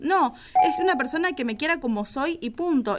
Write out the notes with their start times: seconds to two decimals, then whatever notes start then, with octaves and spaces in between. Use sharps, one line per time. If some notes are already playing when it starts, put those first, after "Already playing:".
0.55 F#5 G#5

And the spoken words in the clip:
No, es una persona que me quiera como soy y punto.